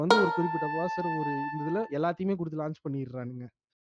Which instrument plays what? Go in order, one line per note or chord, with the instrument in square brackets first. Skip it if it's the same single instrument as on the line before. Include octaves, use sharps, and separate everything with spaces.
[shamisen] A#4 [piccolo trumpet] A5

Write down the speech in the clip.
வந்து ஒரு குறிப்பிட்ட ப்ராசர் ஒரு இந்த இதில் எல்லாத்தையுமே கொடுத்து லான்ச் பண்ணிடுறானுங்க.